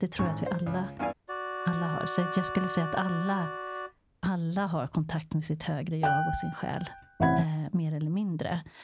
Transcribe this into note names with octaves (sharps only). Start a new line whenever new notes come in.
A1 G#2 C#6
C5
C#2
E2 G2 E3 D5 F5 G#5
F#4 D5
G5 F#6
A1 C3 E4 F#5 B5 G#6